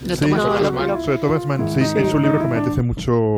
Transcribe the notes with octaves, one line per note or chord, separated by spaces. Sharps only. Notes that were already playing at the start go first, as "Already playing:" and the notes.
Already playing: C#2 B2
F#4
G4
F#4
F4
E4
F4
G#2 D#3 G#3 E4
D#4
D#4
D#4
E4
D4